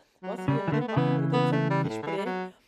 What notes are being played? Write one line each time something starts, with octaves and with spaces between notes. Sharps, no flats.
F#3
F#3
C#3 G3
E3
D3 A3
B3
A3
C#3 E3 B3
B3
A3
G3
G2
A2
D3
E3
G3
F#3